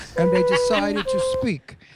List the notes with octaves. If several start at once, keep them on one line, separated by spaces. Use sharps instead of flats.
B4
D4
C5